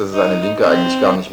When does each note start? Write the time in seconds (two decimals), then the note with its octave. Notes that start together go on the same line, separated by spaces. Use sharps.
0.14 D#4
0.65 C4